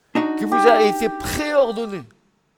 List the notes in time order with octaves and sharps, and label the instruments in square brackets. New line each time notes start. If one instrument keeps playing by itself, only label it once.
[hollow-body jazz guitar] D4 D#4 F#4
[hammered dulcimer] G4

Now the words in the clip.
qui vous a été préordonné,